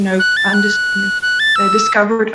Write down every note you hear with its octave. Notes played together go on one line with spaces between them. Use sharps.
F#6
A6
F#6
F#6
A6
E6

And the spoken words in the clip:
know under, uh, discovered